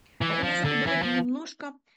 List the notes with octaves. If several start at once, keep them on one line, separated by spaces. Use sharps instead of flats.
E3
F3
D3
E3
F3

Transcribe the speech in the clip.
А у нас это было немножко,